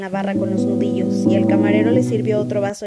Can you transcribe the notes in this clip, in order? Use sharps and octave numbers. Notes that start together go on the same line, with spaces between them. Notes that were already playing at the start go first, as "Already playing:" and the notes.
G3
A2
B3
B3
G3
A2
D#4
B3
B2
B3
B2